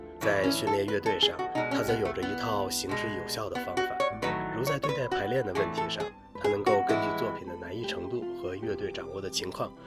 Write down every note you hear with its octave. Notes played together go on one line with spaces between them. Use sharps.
A2 E3 A3
C#4
A4
B4
A4
G#4
F#4
B2 G#3 D#4
C#4
B3
A3
B3
B2 G#3
B3
F#4
C#5
D#3 F#3 A3 B4
C#5
C#5
B4
F#4
A2 E3 A3 G#4
A4
G#4
G#4
F#4
A2 E3 G#3 E4